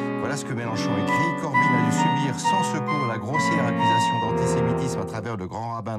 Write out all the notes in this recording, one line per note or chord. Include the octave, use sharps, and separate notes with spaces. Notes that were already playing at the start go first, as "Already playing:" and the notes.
Already playing: B2 G#3 C#4
C#3 F#3 B3 D4
B5
C#3 E3 G3 B3 D4 B5
A#5
B2 G#3 B3 A#5
C6
A2 F3 A#3 C#4 B5
A#5
E2 C3 F3 A#3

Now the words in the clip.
Voilà ce que Mélenchon écrit. Corbyn a dû subir sans secours la grossière accusation d'antisémitisme à travers le grand rabbin